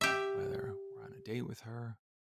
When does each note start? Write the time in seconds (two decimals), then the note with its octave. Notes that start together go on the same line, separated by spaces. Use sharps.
0.01 G4 E5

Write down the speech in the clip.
whether we're on a date with her,